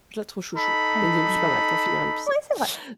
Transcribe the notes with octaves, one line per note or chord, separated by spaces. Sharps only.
D#4 A4 B5